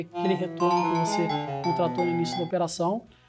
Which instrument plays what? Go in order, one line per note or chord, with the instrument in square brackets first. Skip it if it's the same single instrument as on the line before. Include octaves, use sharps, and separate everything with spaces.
[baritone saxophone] F3
[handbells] F#5
[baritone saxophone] E3
[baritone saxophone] F3 [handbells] C6
[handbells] A5
A#5
[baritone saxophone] E3
[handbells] A5
[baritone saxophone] G#3
[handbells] G#5
[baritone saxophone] D3 [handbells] G5
[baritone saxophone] C#3
[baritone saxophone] C3 [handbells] A5
[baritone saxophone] B2
[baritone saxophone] B2 [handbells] G#5
[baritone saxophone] B2
[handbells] G5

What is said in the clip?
aquele retorno que você contratou no início da operação